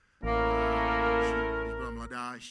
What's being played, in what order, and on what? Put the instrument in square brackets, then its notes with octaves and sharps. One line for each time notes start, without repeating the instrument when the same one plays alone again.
[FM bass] A1 [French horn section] A3 C#4 E4 [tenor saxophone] A#3 [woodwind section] A#4